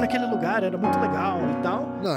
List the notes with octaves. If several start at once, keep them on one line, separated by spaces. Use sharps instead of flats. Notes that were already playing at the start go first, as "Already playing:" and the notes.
Already playing: B2 A#3 C#4 E5 F#5
F#5
A#2 A#3 C#4
F#2 D#3 F#3 C#4 G#5
B2 A#3 C#4